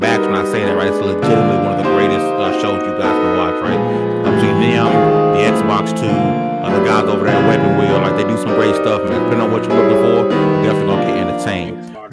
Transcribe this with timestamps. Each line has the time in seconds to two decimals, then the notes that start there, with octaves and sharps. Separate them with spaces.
0.01 G3 B3 D#4 F#4 A#4
0.61 G#3 B3 D4
1.22 D3 F3 A#3 D4
1.83 A#3 D#4 G4 C5
2.43 C4 D#4 F#4
3.04 B3 D#4 F#4 A4
3.64 A#2 F3 G#3 B3
4.25 A2 E3 G3
4.86 D#3 G#3 C4 F4 G#4
5.46 E3 A3 C4
6.07 D3 F3 A#3
6.67 F#3 A3 D4 G4 B4
7.27 C#3 E3 G3 A#3
7.88 F#3 B3 D4
8.48 C4 D#4 G4 A#4 D5
9.09 A#2 F#3 B3 D#4
9.70 G3 C4 E4 G#4 C#5
10.30 D#3 G3 B3
10.91 F3 A#3 D4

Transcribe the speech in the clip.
backs when I say that, right? It's legitimately one of the greatest uh, shows you guys can watch, right? Uh, between them, the Xbox Two, uh, the guys over there at Weapon Wheel. Like they do some great stuff, man. Depending on what you're looking for, you're definitely gonna get entertained. Xbox